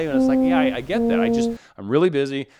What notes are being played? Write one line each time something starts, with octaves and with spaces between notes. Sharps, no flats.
C4
A#3